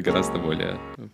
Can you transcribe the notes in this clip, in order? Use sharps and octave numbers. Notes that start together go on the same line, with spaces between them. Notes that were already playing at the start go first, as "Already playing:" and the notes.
C#2 C#3 F#3 A#3 C#4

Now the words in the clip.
гораздо более